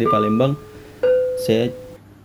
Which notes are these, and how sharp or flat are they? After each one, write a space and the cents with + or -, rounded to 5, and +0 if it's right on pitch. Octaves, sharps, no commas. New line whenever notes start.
G#4 +45
B4 +45